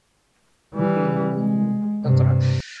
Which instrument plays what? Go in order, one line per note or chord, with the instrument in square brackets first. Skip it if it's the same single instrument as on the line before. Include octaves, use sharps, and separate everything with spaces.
[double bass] E3 G3
G#3
G2 C3